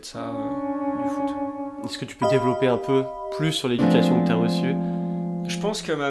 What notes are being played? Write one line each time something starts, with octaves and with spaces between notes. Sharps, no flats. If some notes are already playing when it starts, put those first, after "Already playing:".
C#4 D4
G4 D#5 F5 B5
F3 G#3 A3 B3 C4 D4